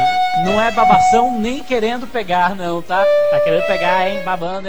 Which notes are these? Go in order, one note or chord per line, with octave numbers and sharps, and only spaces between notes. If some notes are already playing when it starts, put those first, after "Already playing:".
Already playing: F#5
E5
F#5
D5
D5
E5
C#5